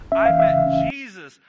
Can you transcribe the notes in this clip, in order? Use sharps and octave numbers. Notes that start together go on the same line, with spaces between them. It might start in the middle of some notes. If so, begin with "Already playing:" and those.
C#4 E5
E3 F5
E5
C#3
C#4